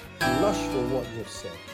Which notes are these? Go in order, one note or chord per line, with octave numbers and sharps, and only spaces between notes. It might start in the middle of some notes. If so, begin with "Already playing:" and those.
A1 E3 D4 G5 G6 G#6